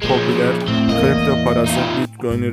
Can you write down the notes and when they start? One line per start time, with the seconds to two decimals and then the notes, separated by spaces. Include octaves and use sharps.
0.02 F3 G#3
0.68 A2 C4
0.89 E2 A#3 D#5
1.66 D#4 F4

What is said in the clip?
popüler kripto parası Bitcoin'i